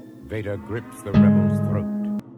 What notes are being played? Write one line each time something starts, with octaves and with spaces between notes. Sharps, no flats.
G#2 D3 G3 G#3